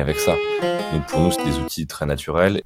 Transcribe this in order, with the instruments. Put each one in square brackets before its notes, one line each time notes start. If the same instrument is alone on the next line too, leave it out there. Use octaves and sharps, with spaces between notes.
[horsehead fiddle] G#4
[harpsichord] F3 [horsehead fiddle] F4
[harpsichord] G#3
[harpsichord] C4 [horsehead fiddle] E4
[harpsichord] B3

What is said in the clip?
avec ça. Donc pour nous, c'est des outils très naturels.